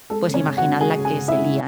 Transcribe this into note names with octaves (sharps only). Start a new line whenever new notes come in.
G#3 A4
C#3
C#4 C#5
C#3
F#4 F#5
G#3
G#3 G#4 G#5
C#3
G#4 G#5
C#3
E4 E5
G#3